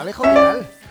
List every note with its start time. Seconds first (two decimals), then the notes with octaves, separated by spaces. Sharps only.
0.23 C#4 E5
0.36 D5